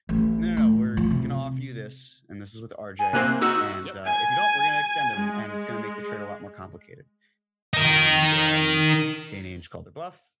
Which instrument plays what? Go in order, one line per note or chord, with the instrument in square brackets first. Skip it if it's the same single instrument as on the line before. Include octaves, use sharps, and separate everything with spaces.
[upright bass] A1
A2
F3
C3
[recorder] G#5
[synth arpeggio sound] C3 A#3 C4 [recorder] F#6
[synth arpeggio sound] D#4 F#4 [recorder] E6
[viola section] G#5
G#3
[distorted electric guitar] D#4 A#4